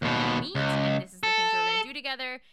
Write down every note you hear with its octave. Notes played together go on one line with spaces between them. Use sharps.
D#2 B2
C#2
A4